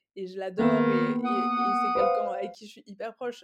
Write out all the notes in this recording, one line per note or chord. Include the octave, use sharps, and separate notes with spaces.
D#3 A#3 B3
F#5 D#6
B4 C5 F5